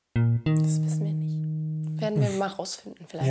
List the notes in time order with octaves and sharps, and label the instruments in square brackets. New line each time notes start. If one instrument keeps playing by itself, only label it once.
[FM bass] A#2
D#3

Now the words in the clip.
Das wissen wir nicht. Werden wir mal rausfinden vielleicht.